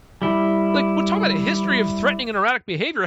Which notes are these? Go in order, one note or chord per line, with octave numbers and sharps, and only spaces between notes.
G3 E4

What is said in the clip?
Like, we're talking about a history of threatening and erratic behavior.